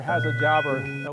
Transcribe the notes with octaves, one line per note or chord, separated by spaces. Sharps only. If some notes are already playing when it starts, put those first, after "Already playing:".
A#2 F#6
B6
F#6
D#7
C#3 F#6
D#7